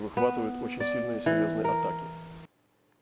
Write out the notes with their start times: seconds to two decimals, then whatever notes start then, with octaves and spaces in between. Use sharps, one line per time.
0.17 B3
0.80 D5
1.26 E3
1.64 A#4